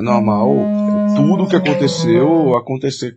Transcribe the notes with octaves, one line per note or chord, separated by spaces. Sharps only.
G#3
G#3
G3
F#3
F3
E3
E3
F3
E3